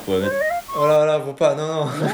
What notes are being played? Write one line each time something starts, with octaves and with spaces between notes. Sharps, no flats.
C5
C#5
D#5
F5
C#6
C6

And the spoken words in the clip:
je pourrais la mettre. Voilà, voilà, faut pas, non, non.